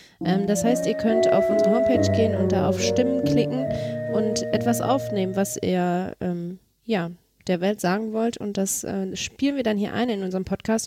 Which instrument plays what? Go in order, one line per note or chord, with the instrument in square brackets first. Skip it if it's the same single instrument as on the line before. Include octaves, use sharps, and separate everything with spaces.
[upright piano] F3
[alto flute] D5
[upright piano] C#4 [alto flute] D#5
[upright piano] F#4 [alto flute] E5
[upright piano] G#3
[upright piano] G2 [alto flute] D#5
[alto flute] E5
D#5
D5
[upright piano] F#3 [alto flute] C#5
[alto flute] C#5
[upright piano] A#3 [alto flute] D5
[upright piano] D3 [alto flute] D5
[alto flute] E5
[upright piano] A#2 [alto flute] D#5
[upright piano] A#3
A#2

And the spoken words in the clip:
Ähm, das heißt, ihr könnt auf unsere Homepage gehen und da auf Stimmen klicken und etwas aufnehmen, was ihr ähm, ja der Welt sagen wollt und das äh, spielen wir dann hier ein in unserem Podcast